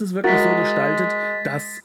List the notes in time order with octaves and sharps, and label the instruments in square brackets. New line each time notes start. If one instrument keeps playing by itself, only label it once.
[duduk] G#3 [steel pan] E4 F#4 A#4 [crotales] A6 B6